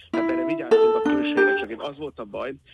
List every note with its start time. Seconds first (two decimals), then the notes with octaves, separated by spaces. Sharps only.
0.13 E4
0.71 A4
1.05 D4
1.37 G4